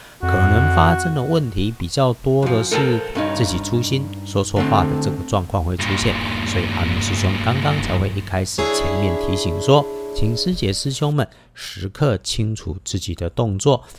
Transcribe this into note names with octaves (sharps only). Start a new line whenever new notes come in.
F2 F#4
F#2 F3
A4 A#4 C5 G#5 A5
G2 C#4 D#4
D3 A3 C4
G2 A#2
D4 E4 G#4 C#5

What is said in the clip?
可能发生的问题比较多的是。自己粗心说错话的这个状况会出现，所以阿明师兄刚刚才会一开始前面提醒说，请师姐师兄们时刻清楚自己的动作，